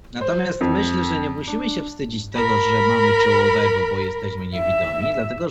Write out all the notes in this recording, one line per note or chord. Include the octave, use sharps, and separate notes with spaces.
C5
F2
D4
A#4 B5
E5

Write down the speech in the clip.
Natomiast myślę, że nie musimy się wstydzić tego, że mamy czołowego, bo jesteśmy niewidomi, dlatego